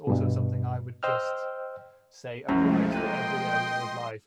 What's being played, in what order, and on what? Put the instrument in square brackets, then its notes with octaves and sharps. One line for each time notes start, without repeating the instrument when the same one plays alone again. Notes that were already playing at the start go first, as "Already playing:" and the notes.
[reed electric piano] G2 B2
C5 D#5 G5 E6 F6
[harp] C2 [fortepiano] F#2 [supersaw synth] F3 G#3 A3
[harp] A#3 B4 D#7 [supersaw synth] D#5 C6 [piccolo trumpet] G5